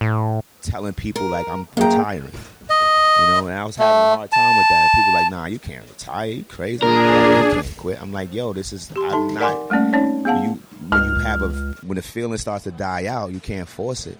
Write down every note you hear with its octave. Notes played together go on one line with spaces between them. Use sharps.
A2
A#4
F#2 A#3 G#4 G5 A#5
D#5
A3
A5
A#2 D4 G#4 A#4
G4 C6
D#4 A4 E5 A5 C6
A#4 D5 F#5 G#5 C6 D6
G3 A3 A#3 C#4 D5
C4 C#4 D#4 C#5 D5
B3 G#4 F5 F#5 A5
C#2 F6